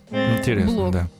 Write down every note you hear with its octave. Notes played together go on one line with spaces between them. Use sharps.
A2 G#3 C4 A6
F#3